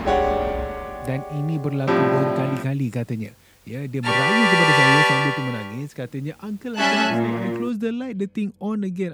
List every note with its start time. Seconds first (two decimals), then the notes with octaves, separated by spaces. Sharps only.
0.06 G#3 D4 G4 C#5 D5 F#5
1.87 A2 C3 F3 G3 D4
4.04 G4 B4 D5 A5 C#6 F6
6.76 G3 C#4 E5 G#5 A5 F#6
7.10 A#2